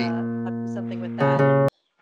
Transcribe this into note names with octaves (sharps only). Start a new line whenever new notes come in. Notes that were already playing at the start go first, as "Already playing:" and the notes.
Already playing: A#2
C#3
C#3